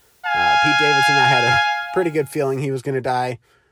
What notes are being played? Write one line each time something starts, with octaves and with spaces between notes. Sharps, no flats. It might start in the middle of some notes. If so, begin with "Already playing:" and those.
F5 G#5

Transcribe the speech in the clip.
Uh, Pete Davidson, I had a pretty good feeling he was going to die.